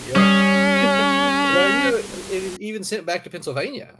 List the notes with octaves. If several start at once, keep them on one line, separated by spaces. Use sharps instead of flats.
G3 C#4 D#6 C7